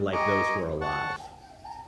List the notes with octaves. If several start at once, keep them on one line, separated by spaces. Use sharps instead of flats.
D#5 G#5 A#5 C#6 D6
F#5 A5 C#6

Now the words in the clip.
like those who are alive.